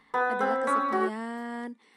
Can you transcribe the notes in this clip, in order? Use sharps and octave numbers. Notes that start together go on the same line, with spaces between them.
B3
C4
C#4
F#4